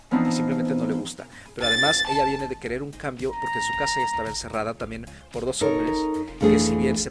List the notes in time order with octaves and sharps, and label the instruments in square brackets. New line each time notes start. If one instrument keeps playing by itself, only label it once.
[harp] E3 F3 B3 C4 D4 D#4
[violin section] A6
A5
[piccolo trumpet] A#5
[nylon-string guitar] D#4 A4 A#4 C#5
F2 E3 A3 D4 G#4